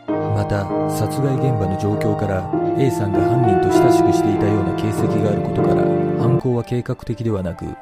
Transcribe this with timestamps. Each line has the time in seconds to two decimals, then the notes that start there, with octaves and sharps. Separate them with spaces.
0.08 G#2 D#3 D#4
0.70 G#2 D#3
1.30 G#2 D#3
1.92 G#2 D#3
2.53 G#2 E3 F4
3.13 G#2 E3 F4
3.44 F#4
3.69 E4
3.75 G#2 E3 F4
4.36 G#2 E3
4.97 G2 D3 F3
5.57 G2 D3 F3 F4
6.20 D3 F3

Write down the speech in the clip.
また、殺害現場の状況から A さんが犯人と親しくしていたような形跡があることから、犯行は計画的ではなく